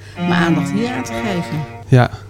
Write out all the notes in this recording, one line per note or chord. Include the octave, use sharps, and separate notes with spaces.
F3
C#3
A#2
A#2
A#2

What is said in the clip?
mijn aandacht hier aan te geven. Ja,